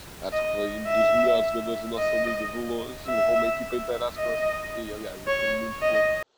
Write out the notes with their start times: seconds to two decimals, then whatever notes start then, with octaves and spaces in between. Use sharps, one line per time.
0.33 D#5
0.87 E5
1.98 D#5
3.07 E5
4.17 D#5
5.27 C#5
5.82 D#5